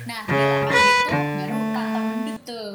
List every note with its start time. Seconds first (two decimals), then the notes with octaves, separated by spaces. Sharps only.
0.28 C#3
0.72 B4
1.11 D3
1.50 A3